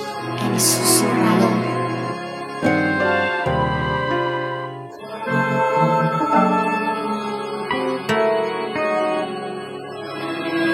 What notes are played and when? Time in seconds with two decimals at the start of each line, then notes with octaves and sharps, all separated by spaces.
0.19 B2 E4 F#4
2.63 G2 D#3 C4 C5 F#5
3.00 F#4 D5 F5 A5
3.46 D#1 C3 D4 C5 B5
4.11 F4
5.27 C#3 F#3 A#3 C5
5.77 D#3 E3 A#3
6.20 D4 D#4
6.33 F#3 A#3 D4 G5 A5 D6
7.71 C4 G4 B5
8.09 A3 E4 A#4
8.76 D#4 D#5